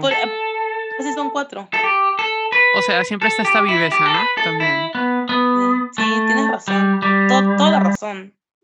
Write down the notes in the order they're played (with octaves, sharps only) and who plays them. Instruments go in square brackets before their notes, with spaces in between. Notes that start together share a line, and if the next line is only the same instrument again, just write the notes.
[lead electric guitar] A4
A4
G4
A4
B4
A4
G4
E4
G4
A4
B4
A4
E4
B3
B3
A3
G3
G3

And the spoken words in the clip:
ah así son cuatro. O sea, siempre está esta viveza, ¿no? También. Sí, sí tienes razón. toda la razón.